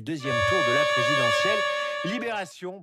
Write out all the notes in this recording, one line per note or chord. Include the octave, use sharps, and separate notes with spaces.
C#5 D5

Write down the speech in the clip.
deuxième tour de la présidentielle. Libération